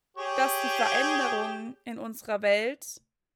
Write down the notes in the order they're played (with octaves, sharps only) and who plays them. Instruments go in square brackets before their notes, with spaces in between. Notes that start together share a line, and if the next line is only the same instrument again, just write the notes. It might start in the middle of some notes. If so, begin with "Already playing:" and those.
[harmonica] G4 G#4 C#5